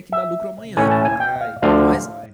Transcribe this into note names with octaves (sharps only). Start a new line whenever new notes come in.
E5
A2 E3 A3 C#4 G#5
A5
G#5
G5
F5
D2 D3 F3 F5